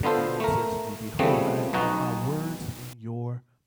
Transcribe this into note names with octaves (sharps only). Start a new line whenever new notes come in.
D3 B3 F4 A4 C5
A3 A#4
C#3 F3 G3 A3 B3 C4
B1 B2 D#4 F#4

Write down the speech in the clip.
And the Lord said to me, Behold, I have put my words in your